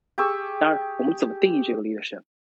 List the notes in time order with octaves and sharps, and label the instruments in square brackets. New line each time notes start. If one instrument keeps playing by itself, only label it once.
[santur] G4 G#4 C#6 E6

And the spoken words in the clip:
当然，我们怎么定义这个 leadership？